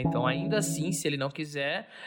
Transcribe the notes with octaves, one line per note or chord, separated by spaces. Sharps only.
D#3 E3 C#4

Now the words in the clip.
Então, ainda assim, se ele não quiser